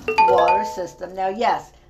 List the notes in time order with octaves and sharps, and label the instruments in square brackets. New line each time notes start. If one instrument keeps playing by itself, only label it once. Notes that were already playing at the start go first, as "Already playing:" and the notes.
[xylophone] A4
A5
B4
D#5
A5